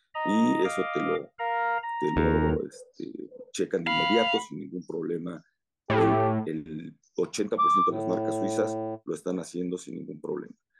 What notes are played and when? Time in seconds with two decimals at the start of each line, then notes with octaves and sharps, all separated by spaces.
0.15 D#5 A#5
0.64 D#5 F5 D6
1.39 A#4 F5 A#5
1.83 A#5
2.17 D#2
3.87 F5 B5
5.90 A2 G4
7.59 D6
7.89 A2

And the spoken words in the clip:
Y eso te lo, te lo este, checan de inmediato sin ningún problema. En el 80% de las marcas suizas lo están haciendo sin ningún problema.